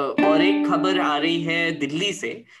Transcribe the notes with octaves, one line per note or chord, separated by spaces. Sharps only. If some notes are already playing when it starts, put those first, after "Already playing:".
D4 G4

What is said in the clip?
और एक खबर आ रही है दिल्ली से